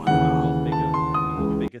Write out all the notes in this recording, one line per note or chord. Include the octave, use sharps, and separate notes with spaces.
D#2 C#3 E3 F#5
A5
C6
D#6
C#2 C#3 E3